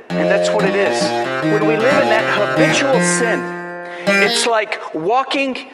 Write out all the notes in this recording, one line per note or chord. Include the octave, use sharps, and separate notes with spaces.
F2
F2
G2
A#2
G2
A#2
C3
D#3
D#3
C3
G2
A#2
C3
C3
D#3
A#2
C3
F3
G3
A#3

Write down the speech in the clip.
and that's what it is, when we live in that habitual sin, It's like walking